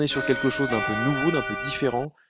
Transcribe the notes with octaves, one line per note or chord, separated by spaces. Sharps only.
C3 D#4 F#6
G4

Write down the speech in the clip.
est sur quelque chose d'un peu nouveau, d'un peu différent,